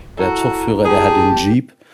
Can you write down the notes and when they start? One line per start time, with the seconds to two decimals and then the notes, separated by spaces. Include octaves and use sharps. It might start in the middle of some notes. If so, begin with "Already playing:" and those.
0.18 E4 F#4 A4 A#5
0.85 G4 G#4 A5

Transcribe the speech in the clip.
der Zugführer, der hatte einen Jeep